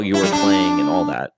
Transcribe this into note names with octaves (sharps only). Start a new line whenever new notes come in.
E4
G3
D4